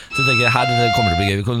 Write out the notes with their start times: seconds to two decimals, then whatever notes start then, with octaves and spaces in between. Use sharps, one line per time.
0.13 E6
0.59 F5